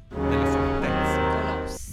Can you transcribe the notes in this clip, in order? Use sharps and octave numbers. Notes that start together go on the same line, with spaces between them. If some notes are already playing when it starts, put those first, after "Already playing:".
D#2 C#3 F#3 C#4
D#2 D#3 F#3 C4